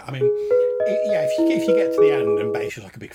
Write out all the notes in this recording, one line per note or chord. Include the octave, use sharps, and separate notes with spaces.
G#4
B4
D#5
D#5
E4
B4
G#4
G#4